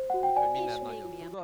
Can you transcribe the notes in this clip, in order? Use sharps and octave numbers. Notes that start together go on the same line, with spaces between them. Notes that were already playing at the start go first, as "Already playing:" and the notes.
Already playing: C5
F#4 F#5
G5
D5 G#5
F#4
C#5
F4